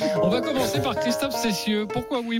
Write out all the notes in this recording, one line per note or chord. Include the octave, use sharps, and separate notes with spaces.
D#3
G#2
A2
C#5
G3
C#3
D#4
C#4
A#3
A4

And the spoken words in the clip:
On va commencer par Christophe Cessieux. Pourquoi oui?